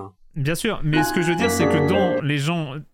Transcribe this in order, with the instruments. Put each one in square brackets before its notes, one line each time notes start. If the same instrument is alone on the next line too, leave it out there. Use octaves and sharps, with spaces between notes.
[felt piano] D#4 F4 G#5 [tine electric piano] F#6
[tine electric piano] F#2 A#3 B6
[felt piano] D4 F#4 G#4
G4 C5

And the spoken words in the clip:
hein. Bien sûr, mais ce que je veux dire, c'est que dans les gens,